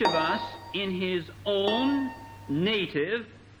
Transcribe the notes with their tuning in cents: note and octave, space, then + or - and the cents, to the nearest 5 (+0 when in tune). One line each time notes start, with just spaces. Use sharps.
A#5 +5
A#5 -40